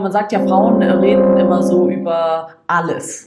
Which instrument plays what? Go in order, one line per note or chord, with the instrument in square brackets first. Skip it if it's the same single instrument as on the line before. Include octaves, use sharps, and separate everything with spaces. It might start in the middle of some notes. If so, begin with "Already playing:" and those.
[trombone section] G3 C4 C#4 F4 C5